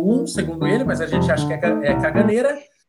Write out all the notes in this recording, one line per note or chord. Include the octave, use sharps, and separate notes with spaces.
F3 A#3
D#2
D3 G3 D4
G1
F2 C3 G3 C4
D3
A3 D#4
C2
A#2 A3